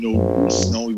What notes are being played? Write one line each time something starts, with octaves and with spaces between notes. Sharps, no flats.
A#1 F#2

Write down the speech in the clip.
un autre coup, sinon il